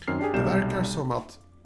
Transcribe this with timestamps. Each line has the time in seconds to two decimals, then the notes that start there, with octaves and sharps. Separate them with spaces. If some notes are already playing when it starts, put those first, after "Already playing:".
0.08 F#2 D#3 C4 F6 C7
0.19 D4 G4 G#4
0.33 B1 C3 G3 G6 E7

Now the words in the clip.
Det verkar som att